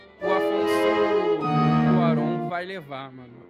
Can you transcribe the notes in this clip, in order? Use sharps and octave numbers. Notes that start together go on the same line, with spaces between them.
E4 G#4 D5
C5 D#5
D3 D#3 A#3 F#5 D#6
F4